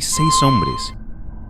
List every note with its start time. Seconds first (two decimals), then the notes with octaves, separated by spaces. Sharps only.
0.14 C6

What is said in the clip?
seis hombres.